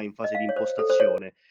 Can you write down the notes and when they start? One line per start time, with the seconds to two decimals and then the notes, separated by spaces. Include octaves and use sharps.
0.24 D#5
0.35 F5
0.49 C#5
0.56 C5
0.79 A4
0.90 C5
1.00 C#5